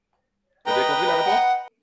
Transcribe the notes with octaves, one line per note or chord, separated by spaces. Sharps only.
B4 D#5 G5 A#5
F#5